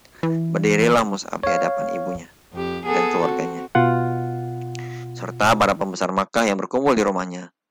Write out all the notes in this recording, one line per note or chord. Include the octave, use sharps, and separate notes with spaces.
E3
C#5 F5
F2 G4
B3 G#4 A4
C4 F#4
B2 F4 F#5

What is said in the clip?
Berdirilah Mus'ab di hadapan ibunya dan keluarganya. Serta para pembesar Makkah yang berkumpul di rumahnya.